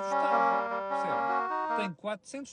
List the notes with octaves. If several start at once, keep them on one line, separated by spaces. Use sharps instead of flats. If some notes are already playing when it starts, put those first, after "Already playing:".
Already playing: G3
C#4
A#3
G3
G3
C#4
A#3
F#4
D#4
A#3